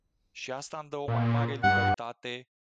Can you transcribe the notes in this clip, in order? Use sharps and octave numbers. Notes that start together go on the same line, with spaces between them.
A#2
G2 F#5